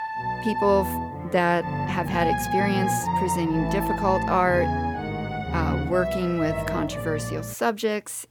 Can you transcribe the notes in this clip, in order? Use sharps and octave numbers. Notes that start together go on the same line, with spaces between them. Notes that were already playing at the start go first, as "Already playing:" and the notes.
Already playing: A5
B1 B2
E2 B2
F2 D3 F3
G1 F2 D3 F3 A5
C2 A#2 F3 G#5
B1 A#2 F3
F2 D3 F3 A#5
A1 A2 E3 A5
A1 A2 F3
E2 C#3 E3 G#5
A1 G#2 D#3 F#5
D#2 C#3 F3
C2 B2 E5
A1 G2 D#3
A#1 G#2 F3 D5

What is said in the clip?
people that have had experience presenting difficult art, uh, working with controversial subjects